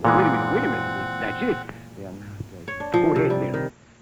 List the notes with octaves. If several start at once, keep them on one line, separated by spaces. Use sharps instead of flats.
A#2 E3 G#3 C4 F#5
C#5
D4
F3
C3
G3
D#3